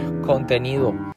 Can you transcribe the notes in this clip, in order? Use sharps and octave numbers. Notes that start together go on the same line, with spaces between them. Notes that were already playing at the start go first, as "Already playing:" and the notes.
Already playing: E2 C#3 E3 D4
D#2 D#3
G2 D#3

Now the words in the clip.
contenido